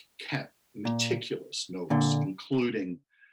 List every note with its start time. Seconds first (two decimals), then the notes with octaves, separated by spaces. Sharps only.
0.85 A#2
1.90 A#2 D3